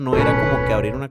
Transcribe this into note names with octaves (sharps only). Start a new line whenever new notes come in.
D1 B1 C#4 A4 B4